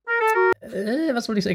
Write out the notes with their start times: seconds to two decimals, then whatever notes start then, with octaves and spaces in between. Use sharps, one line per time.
0.08 A#4
0.21 A4
0.35 F#4 A#4